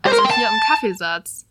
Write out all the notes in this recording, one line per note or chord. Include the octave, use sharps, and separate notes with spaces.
C5
A#4
C6
G5
A5